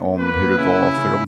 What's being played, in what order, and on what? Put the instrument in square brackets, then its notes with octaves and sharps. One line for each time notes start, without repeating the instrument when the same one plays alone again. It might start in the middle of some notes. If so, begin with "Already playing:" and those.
Already playing: [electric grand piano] B3
[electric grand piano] A#3 [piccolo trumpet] B4
[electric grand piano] A#3
B3
[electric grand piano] C#3 C#4 [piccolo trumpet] E4
[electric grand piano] C#3 C#4
C#3 C#4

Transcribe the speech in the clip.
om hur det var för dem